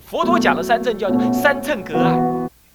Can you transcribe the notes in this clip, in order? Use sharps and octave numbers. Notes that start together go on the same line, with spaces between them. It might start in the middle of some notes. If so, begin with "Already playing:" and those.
B2 F#3 A3
B2 A3 C#4 F#4
E3 B3 F#4